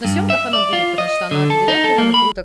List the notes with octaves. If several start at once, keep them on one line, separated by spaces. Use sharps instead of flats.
G2
E5
D5
F4
D#5
D3
A4
D#4
A4
A#3
B5